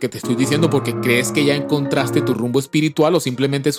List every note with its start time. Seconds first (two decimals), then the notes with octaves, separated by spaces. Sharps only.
0.23 G#2 F4
0.39 A#2 G#4
0.53 G#4
0.63 G#2
0.68 G#4
0.83 F4
0.97 G#3
1.12 C#5
1.26 F4
1.41 C#4
1.56 C#5
1.70 C#4
1.85 C#5
1.99 A#2 F4
2.15 F4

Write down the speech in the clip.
que te estoy diciendo porque crees que ya encontraste tu rumbo espiritual o simplemente es